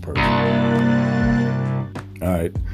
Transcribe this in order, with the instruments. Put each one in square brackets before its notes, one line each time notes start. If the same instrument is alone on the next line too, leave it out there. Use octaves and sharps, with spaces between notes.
[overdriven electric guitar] C2 [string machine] A#3 F#6 A6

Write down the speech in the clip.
person. All right,